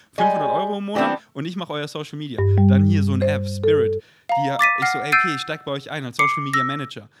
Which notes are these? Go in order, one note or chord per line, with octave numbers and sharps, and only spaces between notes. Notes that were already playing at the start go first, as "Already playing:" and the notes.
G3 G#3 G#5
E3 G3 B3 C4 D4
G2
G3
C5
A4
F5 A#5
D6 A6 B6 D#7
F#5 F6 A#6 C7
E6 G6 A6 C7 D7 D#7
D6 C7 C#7
E6 A#6